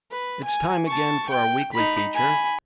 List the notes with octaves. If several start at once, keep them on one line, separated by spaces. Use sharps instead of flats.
B4
G#5
A5 C#6
G5
D#4 B5
G#5 B5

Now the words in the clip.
It's time again for our weekly feature,